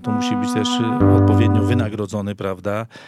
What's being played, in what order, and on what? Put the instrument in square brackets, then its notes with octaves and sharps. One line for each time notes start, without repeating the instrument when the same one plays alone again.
[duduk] B3
[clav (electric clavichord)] G2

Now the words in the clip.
to musi być też odpowiednio wynagrodzony, prawda?